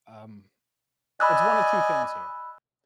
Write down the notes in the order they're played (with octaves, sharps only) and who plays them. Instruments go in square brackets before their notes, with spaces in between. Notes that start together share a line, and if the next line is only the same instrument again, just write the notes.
[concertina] D5 D#5 G#5 [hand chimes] B5 E6 F#6